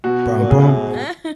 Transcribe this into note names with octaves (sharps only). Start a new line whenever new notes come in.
B2 F#4
B2 G#4